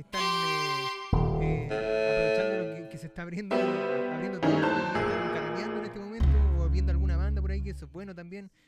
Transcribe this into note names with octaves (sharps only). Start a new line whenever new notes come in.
G4 C6
D#1
A2
G3 B3 F#4 G4 C5 E5
D#3 E3 G3 C#4 D#4 E4
D#2 C5 A5 F#6 G6
A1 A#2 G#4 E6
C#2 C#3